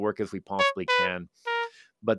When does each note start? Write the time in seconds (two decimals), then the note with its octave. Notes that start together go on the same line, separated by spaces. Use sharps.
0.59 C#5
0.89 B4
1.47 A#4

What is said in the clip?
work as we possibly can but